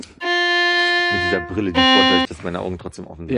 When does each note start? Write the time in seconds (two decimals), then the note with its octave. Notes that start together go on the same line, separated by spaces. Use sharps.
0.22 F4
1.75 C4